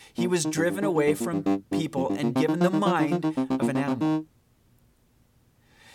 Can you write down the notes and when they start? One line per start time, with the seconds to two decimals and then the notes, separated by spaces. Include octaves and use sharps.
0.18 A#2
0.44 D#3
0.57 G2
0.69 G2
0.82 D#3
0.95 D#3
1.07 G2
1.20 A#2
1.33 G2
1.46 G2
1.71 G2
1.97 F2
2.09 G2
2.23 A#2
2.35 C3
2.48 D#3
2.61 F3
2.73 D#3
2.85 F3
2.99 D#3
3.11 F3
3.23 D#3
3.37 C3
3.50 C3
3.62 A#2
3.75 C3
3.87 C3
4.01 D#3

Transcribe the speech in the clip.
He was driven away from people and given the mind of an animal.